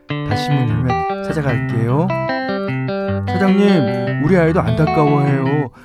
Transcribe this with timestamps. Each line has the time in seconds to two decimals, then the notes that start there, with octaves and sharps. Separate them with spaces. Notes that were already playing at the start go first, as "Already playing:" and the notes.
0.10 D3
0.31 B3
0.51 D3
0.70 E2
0.90 G4
1.10 G3
1.30 D2
1.49 C3
1.70 C2
1.89 C2
2.10 E4
2.29 C4
2.49 G3
2.68 C3
2.88 G3
3.08 G2
3.28 B3
3.48 F#3
3.68 G3
3.88 B2
4.07 C3
4.27 D2
4.47 E2
4.68 A3
4.87 F#4
5.07 E3
5.27 C3
5.46 C3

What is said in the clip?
다시 문 열면 찾아갈게요. 사장님, 우리 아이도 안타까워해요.